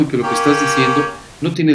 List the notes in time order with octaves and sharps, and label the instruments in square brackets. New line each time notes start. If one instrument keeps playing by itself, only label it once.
[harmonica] A#3 C#4 G4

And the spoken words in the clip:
y que lo que estás diciendo no tiene